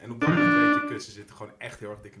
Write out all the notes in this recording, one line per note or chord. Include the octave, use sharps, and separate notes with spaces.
D4
D#3
F3
D4